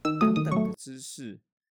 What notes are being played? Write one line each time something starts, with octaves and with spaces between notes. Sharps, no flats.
D#3 E6
F#3 A3 D#6
D#3 D#6
F#3 A3 C#6